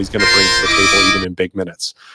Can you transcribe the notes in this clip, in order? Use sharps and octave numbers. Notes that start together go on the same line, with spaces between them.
F4 A#4 C5 C6
E4 D#5 D6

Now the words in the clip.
he's going to bring to the table, even in big minutes.